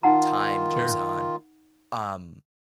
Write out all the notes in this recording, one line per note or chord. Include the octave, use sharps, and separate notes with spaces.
D#3 D#4 F4 F#5 A#5